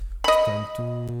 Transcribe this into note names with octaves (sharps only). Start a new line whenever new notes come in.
D#5 B5